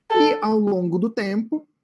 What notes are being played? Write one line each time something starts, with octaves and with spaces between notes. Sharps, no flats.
A4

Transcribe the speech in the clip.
E ao longo do tempo,